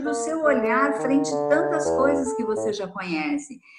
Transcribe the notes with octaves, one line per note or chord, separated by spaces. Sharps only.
A#3
A3
D#3
D3
E2
A4
A2